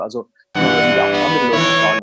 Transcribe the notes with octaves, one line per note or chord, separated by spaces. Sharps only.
G2 E3 F#5
B3
E3 E4 C#5